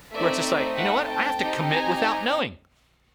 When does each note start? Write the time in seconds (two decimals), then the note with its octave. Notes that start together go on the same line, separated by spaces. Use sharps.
0.15 A3 C4 D#4 D5 E5
0.76 E5 F#5
1.08 G5 A5
1.39 C4 D#4 G4
1.70 G#5 A#5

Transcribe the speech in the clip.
where it's just like, you know what? I have to commit without knowing.